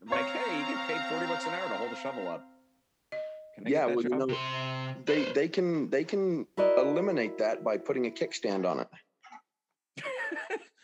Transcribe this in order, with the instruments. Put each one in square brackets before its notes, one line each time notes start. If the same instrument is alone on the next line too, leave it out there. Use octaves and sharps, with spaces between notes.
[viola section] C4 F5 A#5 [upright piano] C#5
[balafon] D#5
[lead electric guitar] C3 C6
B4 C5
[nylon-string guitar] E4 F#4 A#4 D5 D#5